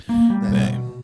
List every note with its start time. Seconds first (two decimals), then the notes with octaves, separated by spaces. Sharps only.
0.09 A#3
0.30 G3
0.51 B2